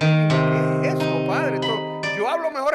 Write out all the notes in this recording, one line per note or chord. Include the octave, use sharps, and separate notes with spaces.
D#3
C3
D#4
B5
D5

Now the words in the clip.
mí mismo, ¿qué es esto, Padre? Esto, yo hablo mejor